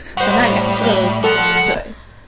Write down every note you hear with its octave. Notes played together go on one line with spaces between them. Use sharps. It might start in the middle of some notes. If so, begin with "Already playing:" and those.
A2 G3 C5 F#5
F3 A4 F#5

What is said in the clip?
的那种感觉。嗯，对。